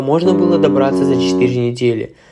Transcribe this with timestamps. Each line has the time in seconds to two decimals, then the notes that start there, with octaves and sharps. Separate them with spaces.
0.25 G2
0.91 F#2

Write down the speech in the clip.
можно было добраться за 4 недели–